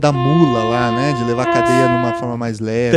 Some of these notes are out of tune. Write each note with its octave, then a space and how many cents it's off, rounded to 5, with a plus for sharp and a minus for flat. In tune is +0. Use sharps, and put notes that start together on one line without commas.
F4 +15
F4 -40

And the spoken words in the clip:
da mula lá, né, de levar a cadeia numa forma mais leve.